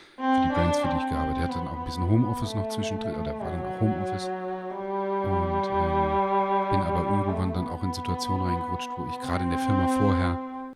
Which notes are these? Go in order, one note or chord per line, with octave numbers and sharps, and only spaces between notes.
C4
D4
C4
B3
B3
A3
F#3
G3
A3
B3
C4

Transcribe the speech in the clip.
für die Brands, für die ich gearbeitet hatte, dann auch ein bisschen Homeoffice noch zwischendrin, oder war dann auch Homeoffice. Und ähm, bin aber irgendwann dann auch in Situationen reingerutscht, wo ich gerade in der Firma vorher